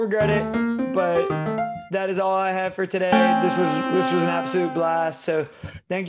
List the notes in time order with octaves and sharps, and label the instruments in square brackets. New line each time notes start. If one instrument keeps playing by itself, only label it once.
[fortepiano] D#2
A3
A#3
C4
D5
G4
D#3
A3
F5
[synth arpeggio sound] A3 [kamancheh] C4 [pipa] C#4 [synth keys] G5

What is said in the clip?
regret it, but that is all I have for today. This was this was an absolute blast. So thank